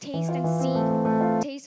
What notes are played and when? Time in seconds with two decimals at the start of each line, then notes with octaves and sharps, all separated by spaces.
0.14 E3
0.29 F4
0.44 E3
0.59 C4
0.75 A3
0.90 A3
1.05 A3
1.21 F4